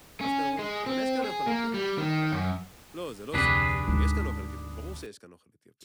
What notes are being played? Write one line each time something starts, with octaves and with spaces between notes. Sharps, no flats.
C#4
G#3
C4
G#4
A#3
G3
D#3
F#2
F1 D2 C3 D4 G#4 B4
D2 G#2 B2